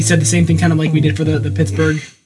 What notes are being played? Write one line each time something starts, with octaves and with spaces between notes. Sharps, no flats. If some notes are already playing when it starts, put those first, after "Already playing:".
Already playing: A2
F#2
F#2
G2
A2
D#3
C3
G2
G2
A2
G2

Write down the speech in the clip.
said the same thing, kind of like we did for the the Pittsburgh